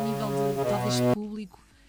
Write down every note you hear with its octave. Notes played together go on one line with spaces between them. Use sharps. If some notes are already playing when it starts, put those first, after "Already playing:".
Already playing: C#3
C#3
B2